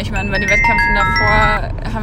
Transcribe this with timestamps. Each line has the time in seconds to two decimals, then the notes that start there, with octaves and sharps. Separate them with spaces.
0.16 E7
0.35 A#6
0.48 C7
0.64 A#5
0.78 G#6
1.00 E6
1.16 B6
1.28 B6
1.42 E6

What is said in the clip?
ich meine, bei den Wettkämpfen davor haben